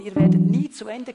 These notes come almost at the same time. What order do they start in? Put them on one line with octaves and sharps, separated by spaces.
D4 E3 F#3